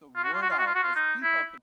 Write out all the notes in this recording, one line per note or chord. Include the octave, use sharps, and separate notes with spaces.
F4
F#4
F4
F#4
F4
F#4
F4
F#4
F4
D#4
E4